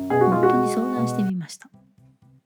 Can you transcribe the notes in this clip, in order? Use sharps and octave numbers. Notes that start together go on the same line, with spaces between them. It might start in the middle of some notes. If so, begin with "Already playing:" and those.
Already playing: F#2
B2 G#4
F#4
G#3 F4
F#4
G#3
G#3
B2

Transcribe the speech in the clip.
夫に相談してみました。